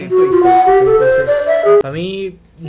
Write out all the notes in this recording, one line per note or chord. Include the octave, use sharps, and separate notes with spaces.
F#4
F4
F#5
G4
A4
C5
D5
E5
G#4